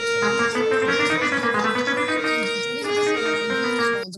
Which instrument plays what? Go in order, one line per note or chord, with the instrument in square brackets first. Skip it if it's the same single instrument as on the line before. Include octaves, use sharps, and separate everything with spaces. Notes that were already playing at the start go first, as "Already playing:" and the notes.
Already playing: [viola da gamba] A#4
[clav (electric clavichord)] G#3
A#3
[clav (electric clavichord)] B3 [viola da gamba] A4
[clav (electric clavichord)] C4
C4
[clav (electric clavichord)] C#4 [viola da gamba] A#4
[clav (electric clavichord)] D4
D#4
[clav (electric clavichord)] D4 [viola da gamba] B4
[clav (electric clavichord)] C#4
A#3
G#3
A3
B3
C#4
D4
D#4
[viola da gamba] A#4
[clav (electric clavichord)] D#4
[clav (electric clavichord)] D4 [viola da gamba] G#4
[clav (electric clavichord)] D4
D#4
[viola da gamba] A#4
[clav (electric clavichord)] D#4
C4
B3
A#3